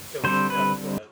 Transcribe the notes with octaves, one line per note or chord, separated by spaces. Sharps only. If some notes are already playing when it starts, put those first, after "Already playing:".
D3 G3 C4 C5
B4